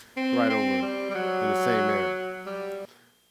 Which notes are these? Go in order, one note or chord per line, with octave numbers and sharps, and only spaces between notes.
C4
C4
G3
G3
F#3
G3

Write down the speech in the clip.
It's right over in the same area.